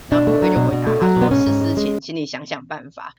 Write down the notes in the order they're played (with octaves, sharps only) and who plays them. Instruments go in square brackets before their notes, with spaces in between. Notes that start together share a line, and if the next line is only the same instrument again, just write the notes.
[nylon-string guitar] B2 D4
A3
F#3
B2
B2
A3
F#3
B2
B3
G#2 C#4
G#2
G#3
G#3